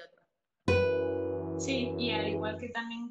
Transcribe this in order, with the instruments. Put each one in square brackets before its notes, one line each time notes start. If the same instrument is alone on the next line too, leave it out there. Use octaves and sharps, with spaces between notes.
[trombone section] F#2 E3 [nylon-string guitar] B4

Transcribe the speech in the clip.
otro. Sí, y al igual que también